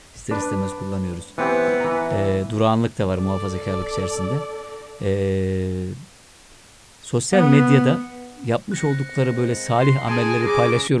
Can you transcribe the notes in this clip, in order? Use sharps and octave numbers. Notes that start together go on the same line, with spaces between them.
D4 B4
E3 B3 C4 G4
E3 A#5
A4 D5
B3
C4 F#6 A#6 C#7
G#3 A#3 C4
C6
G#4 G#5 A5 D#6 D7
C#3 D6 A#6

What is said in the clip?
ister istemez kullanıyoruz. E, durağanlık da var muhafazakarlık içerisinde. E, sosyal medyada yapmış oldukları böyle salih amelleri paylaşıyor